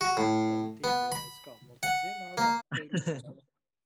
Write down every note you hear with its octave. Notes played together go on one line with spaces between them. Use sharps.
F#4
A2
B3
B5
F#5
A#3